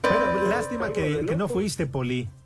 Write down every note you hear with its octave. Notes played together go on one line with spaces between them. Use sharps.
C4 B4 D5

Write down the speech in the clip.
Bueno, lástima algo que, que no fuiste, Poli.